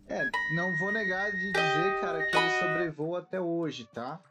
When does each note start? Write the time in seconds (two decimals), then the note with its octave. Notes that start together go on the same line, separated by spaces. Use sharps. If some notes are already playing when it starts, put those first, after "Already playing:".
0.19 G#6
0.34 B5 A#6
1.55 G4 D#5
2.20 A#6
2.33 F#4 D#5 B5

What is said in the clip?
É, não vou negar de dizer, cara, que ele sobrevoa até hoje, tá?